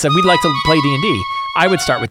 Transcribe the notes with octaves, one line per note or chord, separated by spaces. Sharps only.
D#6
B5
D#6
C#6
B5
C#6
F5
F#5